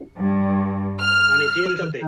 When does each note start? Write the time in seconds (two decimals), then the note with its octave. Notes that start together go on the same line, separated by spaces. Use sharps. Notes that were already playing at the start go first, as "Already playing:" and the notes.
0.16 G2
0.99 F6